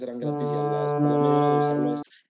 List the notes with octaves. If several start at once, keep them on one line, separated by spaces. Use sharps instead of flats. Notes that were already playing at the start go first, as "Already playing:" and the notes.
D3
D3